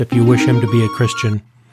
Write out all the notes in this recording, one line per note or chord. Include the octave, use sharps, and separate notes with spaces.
C4
D#4
A#4
C#6
F6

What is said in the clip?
if you wish him to be a Christian.